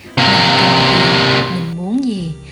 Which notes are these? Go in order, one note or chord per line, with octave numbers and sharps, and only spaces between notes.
C3 A#3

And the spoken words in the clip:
Mình cần gì? Mình muốn gì?